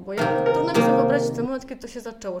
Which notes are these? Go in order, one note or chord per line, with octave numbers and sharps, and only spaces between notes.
C3 D#3 A#3 A#4
A#4
C3 D#3 A#3 A#4